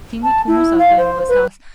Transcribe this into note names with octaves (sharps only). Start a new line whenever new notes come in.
A5
E4
F5
C5
B4